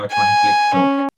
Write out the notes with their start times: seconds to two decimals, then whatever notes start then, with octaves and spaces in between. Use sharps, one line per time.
0.12 G#5
0.74 C#4